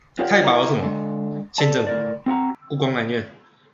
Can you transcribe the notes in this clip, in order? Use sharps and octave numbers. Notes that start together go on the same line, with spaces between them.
F4 G4 A#4 C#5 D5 F#5
E4 A#4 E5 A#5
D3 G#3
A4 D5 A5
A2 A#4 D5
C4 F#4 F#5 A#5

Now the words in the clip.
太保有什么？县政府、故宫南院。